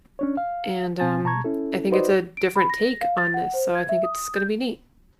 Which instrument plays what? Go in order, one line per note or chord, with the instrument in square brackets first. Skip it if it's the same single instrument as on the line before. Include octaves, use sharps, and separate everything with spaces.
[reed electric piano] C#4 D4 C#5
F5
B2 C4 G#5 A6
B2 A5 A#5 C#6 G#6
C#4 E4 A4
D#4 F#4 B4 C5 D5 D#5
[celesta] D7
B5
A#6
F5
A6
F#5
C5
G#6
E5
D#6
G6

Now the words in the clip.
and um, I think it's a different take on this. So I think it's gonna be neat.